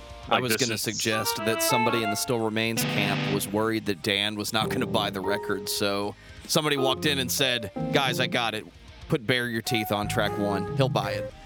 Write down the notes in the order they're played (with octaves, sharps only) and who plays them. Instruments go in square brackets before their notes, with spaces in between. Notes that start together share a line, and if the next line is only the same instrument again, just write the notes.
[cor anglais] G4
A#4
E4
E4
A4
C#4
F5
[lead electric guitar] D2 B3
[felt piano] E1 G2 G4
G#4 A#5
[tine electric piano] F4 G#4 D#6
F#2 F3
D5
D#3 E3 A#3 C4
B2 D3 F3
[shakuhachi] F#5
[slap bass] G#1 G2
[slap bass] G2 [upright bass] F3 [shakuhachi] G#4
[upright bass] C3 D#3
[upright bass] A1 [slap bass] G2 [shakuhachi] C5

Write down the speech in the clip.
I was going to suggest that somebody in the Still Remains camp was worried that Dan was not going to buy the record. So somebody walked in and said, Guys, I got it. Put Bare Your Teeth on track one. He'll buy it.